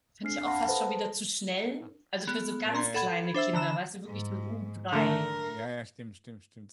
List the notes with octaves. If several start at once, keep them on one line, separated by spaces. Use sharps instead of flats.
C4 D4 F6 C7
F5 F#5 A5 B5 A#6
A4 B4 C5 A5 A#5
B3
A#5 C6
A4 F#5 B5 G#6
D4 C5 E5 E6
D3 E3 A#5 E6 E7
G#2
D3 A3 A#4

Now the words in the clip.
finde ich auch fast schon wieder zu schnell. Also für so ganz äh, kleine Kinder, weißt du, wirklich nur U3. Ja, ja, stimmt, stimmt, stimmt.